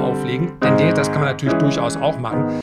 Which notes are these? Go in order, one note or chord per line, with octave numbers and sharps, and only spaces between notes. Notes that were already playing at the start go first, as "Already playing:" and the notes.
Already playing: D3 G3 C4
G#2 D#3 G#3 C4
E3 G#3 C#4 E4
G#2 D#3 G#3 B3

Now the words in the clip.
auflegen, denn den, das kann man natürlich durchaus auch machen.